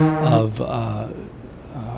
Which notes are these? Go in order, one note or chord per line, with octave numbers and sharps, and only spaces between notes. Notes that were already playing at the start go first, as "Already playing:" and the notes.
Already playing: D#3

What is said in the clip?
of uh, uh,